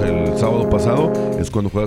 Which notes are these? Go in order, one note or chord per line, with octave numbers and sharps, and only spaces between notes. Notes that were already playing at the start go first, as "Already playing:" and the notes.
Already playing: C3 F3 G#3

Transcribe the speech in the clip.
el sábado pasado, es cuando juega